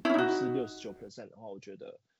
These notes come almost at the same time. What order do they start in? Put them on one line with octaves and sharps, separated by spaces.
E4 C#4 D#4 F#4